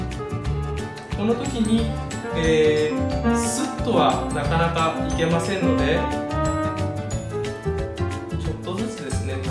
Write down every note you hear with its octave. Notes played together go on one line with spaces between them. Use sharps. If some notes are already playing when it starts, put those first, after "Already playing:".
G#4
G#4
G4
A#3
C4
A#3
C4
A#3
C4
C4
C4
C4
D4
D#4
G#4
G4
F4